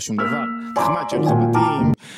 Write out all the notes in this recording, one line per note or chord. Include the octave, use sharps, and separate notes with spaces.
A#3 E6 F6 B6
D5 G#5 A#5 C6 D6
D#3 F#3 C4 F4 D5
A#2 F4 F#4 G5 G#5
G5 A5 A#5 D6 F6
F#1 D#2 D4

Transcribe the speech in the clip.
שום דבר. נחמד שיהיו לך בתים